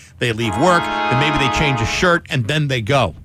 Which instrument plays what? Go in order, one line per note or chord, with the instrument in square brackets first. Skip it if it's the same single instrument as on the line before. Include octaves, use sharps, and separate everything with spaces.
[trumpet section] G#3 A3 D#4 F4 G#4